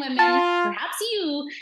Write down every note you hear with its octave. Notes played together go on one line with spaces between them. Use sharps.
F4 A5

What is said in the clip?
women, perhaps you,